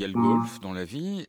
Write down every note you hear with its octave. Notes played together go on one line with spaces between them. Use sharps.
A#2